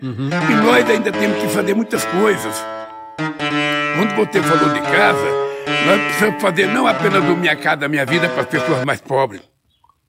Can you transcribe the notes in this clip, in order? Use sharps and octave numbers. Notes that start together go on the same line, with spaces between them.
F3
D#3
D3
B2
A#2
A#2
G#2
A2
D#3
D3
D3
D#3
D3
C#3
D3
D3
C3
E3
D3
C#3
C3
B2
B2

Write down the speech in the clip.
Uhum. E nós ainda temos que fazer muitas coisas. Quando você falou de casa, nós precisamos fazer não apenas o Minha Casa Minha Vida para as pessoas mais pobres.